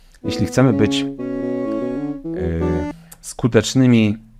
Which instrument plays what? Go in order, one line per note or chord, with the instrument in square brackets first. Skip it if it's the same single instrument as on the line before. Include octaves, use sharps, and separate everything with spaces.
[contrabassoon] A2 [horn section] B3
[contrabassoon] A2
C#3
[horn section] C#4
[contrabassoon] B2 [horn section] C#4
[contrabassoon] B2
A2
B2
D3
E3
F#3
[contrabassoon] F#3 [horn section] D4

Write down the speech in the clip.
jeśli chcemy być e, skutecznymi,